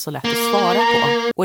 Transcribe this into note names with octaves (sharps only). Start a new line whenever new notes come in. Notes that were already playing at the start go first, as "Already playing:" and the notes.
A#3
A#5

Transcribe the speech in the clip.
så lätt att svara på. Och